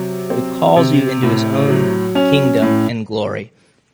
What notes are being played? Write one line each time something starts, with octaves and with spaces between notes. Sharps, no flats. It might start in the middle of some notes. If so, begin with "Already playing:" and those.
Already playing: C3 F#3
C4
C3
A2
F#3
C#4
A2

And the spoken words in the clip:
who calls you into his own kingdom and glory.